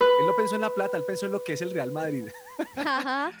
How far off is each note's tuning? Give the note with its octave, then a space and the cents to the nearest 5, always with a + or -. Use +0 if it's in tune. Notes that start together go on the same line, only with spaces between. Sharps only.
B4 +5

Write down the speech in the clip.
él no pensó en la plata, él pensó en lo que es el Real Madrid. Ajá.